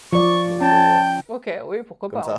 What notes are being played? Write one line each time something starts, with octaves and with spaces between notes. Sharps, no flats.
F3 D5 C#6
C#4 G5 A5